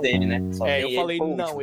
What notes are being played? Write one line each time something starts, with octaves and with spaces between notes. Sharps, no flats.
F#2